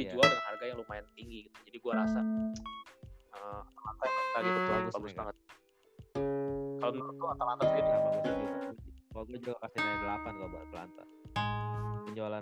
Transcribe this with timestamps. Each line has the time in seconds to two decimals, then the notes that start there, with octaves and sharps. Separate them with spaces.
0.23 E5
1.93 A3
2.66 C#6
4.04 C5
4.42 F#3
6.15 C#3
7.62 D#3 G3 C4 D#5
8.24 C4 C#4 A#4 B4
9.78 D#4
11.36 A2 G#3